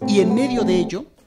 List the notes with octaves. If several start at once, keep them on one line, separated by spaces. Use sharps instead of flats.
B2 A3 C4
A3
B3
G3
A3 C4